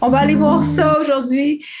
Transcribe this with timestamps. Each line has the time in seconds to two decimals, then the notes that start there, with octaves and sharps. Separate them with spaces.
0.08 D#2 C4
0.12 D#3
0.21 G#3
0.35 G#3
0.47 C4
0.60 F2 D#3 D4